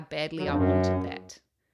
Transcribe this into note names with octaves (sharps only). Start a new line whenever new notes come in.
F#3
F2
G2
F#2